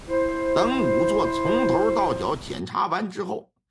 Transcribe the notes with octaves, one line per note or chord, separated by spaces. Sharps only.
E4 C5